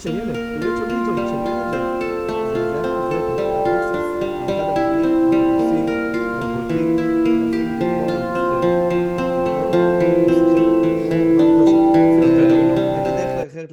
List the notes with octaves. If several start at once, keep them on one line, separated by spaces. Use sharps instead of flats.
A#3
A#4
F4
A#3
G3
F4
C4
A4
A3
F4
C4
A4
G3
F4
D4
G3
G3
E4
C4
G3
A#3
A#4
F4
A#3
E3
E4
A#3
G4
F3
F4
C4
F3
F3
C4
A3
F3
E3
C4
A3
E3
E3
D4
G3
E3
C3
D4
G3
C3